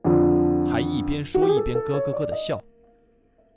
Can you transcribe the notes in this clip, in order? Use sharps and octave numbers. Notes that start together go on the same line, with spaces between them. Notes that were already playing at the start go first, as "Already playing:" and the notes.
F2 D3 F3
F#4
G4
G#4
A4
A4
C#5
D5
D#5